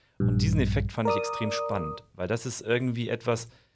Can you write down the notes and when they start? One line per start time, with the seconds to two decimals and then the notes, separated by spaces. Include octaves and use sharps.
0.20 A#1 G2
1.05 A#4 D5 D#6